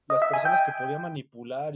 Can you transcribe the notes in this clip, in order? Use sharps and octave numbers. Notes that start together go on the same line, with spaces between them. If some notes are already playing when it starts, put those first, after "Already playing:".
D#5
E5
G#5
G5